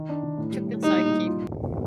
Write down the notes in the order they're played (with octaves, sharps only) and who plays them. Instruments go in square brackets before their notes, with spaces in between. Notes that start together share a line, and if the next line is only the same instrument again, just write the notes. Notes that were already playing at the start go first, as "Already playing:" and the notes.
Already playing: [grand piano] D#3
D4
D#3
A2
G3
A2
[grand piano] G3 [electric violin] D#4
[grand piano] A#2
G3
F4